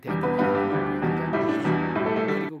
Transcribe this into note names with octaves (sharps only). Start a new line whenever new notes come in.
E2 D3 G3
B3 B4
G2 D3 G3 B3 B4
G3 G4
D2 D3 G3
E2 B2 G3
A2 G3 E4
D4
E2 B2 G3
A2 G3 E4
A3 A4
A3 A4
D3 G3